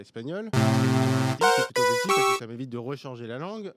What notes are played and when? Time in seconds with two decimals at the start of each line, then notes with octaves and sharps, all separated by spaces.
0.53 A2 C3
1.41 A#4 C5 F#5
1.76 B4 B5
2.09 G4 C#6 E6